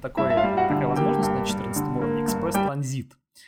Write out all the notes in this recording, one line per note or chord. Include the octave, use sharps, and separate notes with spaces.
G2 E4 E5
E5
F4 F5
G3
F#4 F#5
D3
A#3 G4 G5
G2
G3
D3
A#3
G2
G3 G4 G5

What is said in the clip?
такое, такая возможность на 14 уровне, экспресс-транзит.